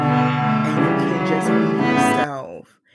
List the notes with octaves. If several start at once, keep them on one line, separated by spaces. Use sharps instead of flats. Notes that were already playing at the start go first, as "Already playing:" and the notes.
Already playing: B2 D3
B3
A3
C#3 E3 G3
F#3
E3 G3 A3
A2 C#3 B3
A2 C#3